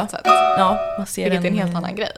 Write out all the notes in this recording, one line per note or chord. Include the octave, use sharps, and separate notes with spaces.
F#4 D5 E5 D#6